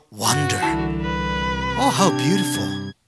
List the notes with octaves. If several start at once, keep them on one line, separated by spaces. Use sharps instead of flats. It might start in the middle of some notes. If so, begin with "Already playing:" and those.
G2 F#4
C2 D3 E3 E4 A5
B4
C3
D4 G4 G#6
G2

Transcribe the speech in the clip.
wonder. Oh, how beautiful.